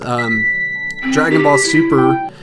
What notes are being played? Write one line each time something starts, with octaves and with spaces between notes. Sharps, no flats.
B6
C4
G4
E4
G5